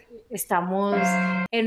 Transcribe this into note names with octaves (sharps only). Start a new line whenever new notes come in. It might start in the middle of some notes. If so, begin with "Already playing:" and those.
F#3 C5 F5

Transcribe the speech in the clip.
estamos en